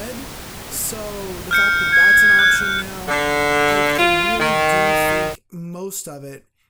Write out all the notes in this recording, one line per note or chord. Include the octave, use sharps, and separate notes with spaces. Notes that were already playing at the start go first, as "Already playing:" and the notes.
F6 G6 C#7
G#6
F#6
D3
F4
D#3